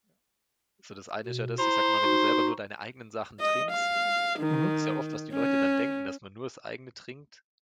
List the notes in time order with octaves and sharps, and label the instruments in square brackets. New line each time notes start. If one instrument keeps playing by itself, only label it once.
[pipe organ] B2
[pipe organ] E4 A#5 [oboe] C5
[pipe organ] D#4 F#4
[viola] D#5
F5
D#3
C#4